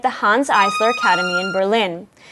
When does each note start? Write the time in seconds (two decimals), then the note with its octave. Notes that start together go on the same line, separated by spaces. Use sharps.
0.53 D#6
1.02 F6